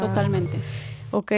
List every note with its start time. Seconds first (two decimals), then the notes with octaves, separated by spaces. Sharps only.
0.03 A2
0.14 D3
0.24 G2
0.35 C#3
0.46 A#2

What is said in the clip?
Totalmente. Ok.